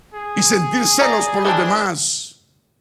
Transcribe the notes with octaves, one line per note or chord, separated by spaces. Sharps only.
G#4
D5 A#5
E3 C4 D4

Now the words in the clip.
y sentir celos por los demás.